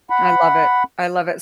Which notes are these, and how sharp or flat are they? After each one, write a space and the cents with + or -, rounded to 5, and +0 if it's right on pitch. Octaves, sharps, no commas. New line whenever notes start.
F#5 +0 B5 +5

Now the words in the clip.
I love it. I love it.